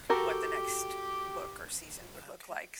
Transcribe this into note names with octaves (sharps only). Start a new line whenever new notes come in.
F#4 G4 A4 A#4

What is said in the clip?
Okay. what the next book or season would look like.